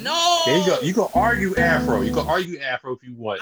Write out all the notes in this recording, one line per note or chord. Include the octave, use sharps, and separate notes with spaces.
C#2 B3
D2 E3 A3 B3